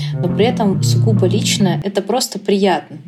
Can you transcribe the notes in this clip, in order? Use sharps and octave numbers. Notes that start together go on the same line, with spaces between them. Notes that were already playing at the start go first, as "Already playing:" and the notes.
Already playing: D3
C3
F3 A3 C4
B2
A#2 D3
F3 A3 C4
D3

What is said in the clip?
Но при этом сугубо лично это просто приятно.